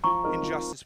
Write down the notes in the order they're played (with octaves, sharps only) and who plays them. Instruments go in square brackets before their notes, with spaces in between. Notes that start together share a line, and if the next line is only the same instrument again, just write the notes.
[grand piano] F3 [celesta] A#5 C#6
[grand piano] C4 D#4 A#4 D#5
F3